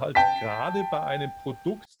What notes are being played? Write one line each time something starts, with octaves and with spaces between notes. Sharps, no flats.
G5 A5 B6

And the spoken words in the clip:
halt gerade bei einem Produkt,